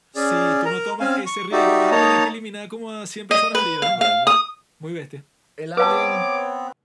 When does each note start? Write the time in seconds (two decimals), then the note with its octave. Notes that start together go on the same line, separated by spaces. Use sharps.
0.16 C#4 G#4 D5
0.65 A#4 A#5
1.00 C4 C#4 F5 G#5
1.26 C#6
1.52 D#4 F#4 G4 D5 E5
1.91 A#3 D#4 C#5 D#5 A5 A#5
3.31 D#5
3.55 B4
3.82 F5
4.01 F5
4.27 D#6
5.77 B3 C4 B4 C#5 F5 A5 D6